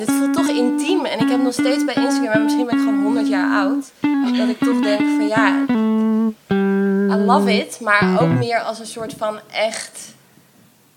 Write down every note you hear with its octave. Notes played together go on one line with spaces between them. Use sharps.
C#4
C#4
D4
C#4
D4
C#4
D4
C#4
D4
C#4
B3
C#4
B3
C#4
D4
C#4
B3
A3
G3
F#3
E3
B2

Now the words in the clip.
Het voelt toch intiem. En ik heb nog steeds bij Instagram, maar misschien ben ik gewoon 100 jaar oud, dat ik toch denk van ja, I love it, maar ook meer als een soort van echt